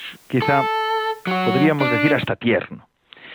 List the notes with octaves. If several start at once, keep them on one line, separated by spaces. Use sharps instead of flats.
A4
F#3 F#4
D4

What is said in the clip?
quizá, podríamos decir, hasta tierno